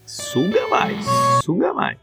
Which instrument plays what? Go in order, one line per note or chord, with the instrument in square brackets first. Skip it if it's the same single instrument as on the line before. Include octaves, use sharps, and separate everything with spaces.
[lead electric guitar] D5
A4
F#3 G#3
[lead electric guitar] B2 [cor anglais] C#5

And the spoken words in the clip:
Suga mais, suga mais.